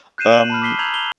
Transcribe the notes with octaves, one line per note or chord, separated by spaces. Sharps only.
F#6 G6 C7 D#7 E7
F#7
A5 B5 F6
D6 D#6 B6 C7 G7
A#5 E6 G6 G#6 F7 F#7
F7 G7